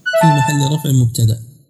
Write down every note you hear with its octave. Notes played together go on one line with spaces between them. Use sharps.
F#6
E5
A5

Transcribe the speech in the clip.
في محل رفع مبتدأ.